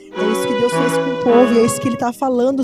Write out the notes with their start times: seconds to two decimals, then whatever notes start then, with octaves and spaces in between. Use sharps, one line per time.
0.16 F#3 C#4 B4
0.72 E3 C#4
1.27 E3 G#3 B3 C#5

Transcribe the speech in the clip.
É isso que Deus fez com o povo, e é isso que Ele está falando